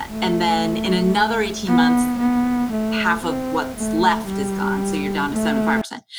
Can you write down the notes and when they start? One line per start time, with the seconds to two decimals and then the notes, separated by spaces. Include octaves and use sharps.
0.11 A3
1.67 B3
2.19 B3
2.71 A3
3.23 C4
3.76 A3
4.27 G3
5.32 A3